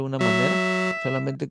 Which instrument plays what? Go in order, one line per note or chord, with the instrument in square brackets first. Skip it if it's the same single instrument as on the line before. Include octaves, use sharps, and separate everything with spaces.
[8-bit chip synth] F#3 [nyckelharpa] E5